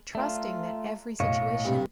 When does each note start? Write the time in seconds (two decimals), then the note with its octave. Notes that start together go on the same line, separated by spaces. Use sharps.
0.15 A3 F4 D5 A#5
1.20 B1 A2 C#5 D#5 F5
1.65 C2 G2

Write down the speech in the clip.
trusting that every situation